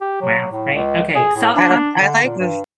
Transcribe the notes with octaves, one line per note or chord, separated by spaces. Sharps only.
G4
F#3
A2
C#2
G#4
A2
D4
D3
A#2
G2